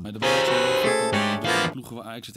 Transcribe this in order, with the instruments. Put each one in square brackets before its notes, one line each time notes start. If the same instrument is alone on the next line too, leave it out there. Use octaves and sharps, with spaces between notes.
[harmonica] C#4 F4 G#4 [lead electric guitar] G4 A#4 [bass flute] C5
[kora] C#4 F#4 [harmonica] B4
[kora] A3 G#4 [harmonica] A4
[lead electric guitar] G#2 G#3 [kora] D4 C#5 [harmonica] G4
[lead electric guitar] E2 F5 [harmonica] F3 A#3 B3